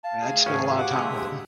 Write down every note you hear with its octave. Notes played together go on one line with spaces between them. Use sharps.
F5 A5
D2 G#4 G#5
G#1 A2 C#4 C#6
G4 F#5 D6
A#2 D3 G#3 E5 D#6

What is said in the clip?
I mean, I just spent a lot of time with him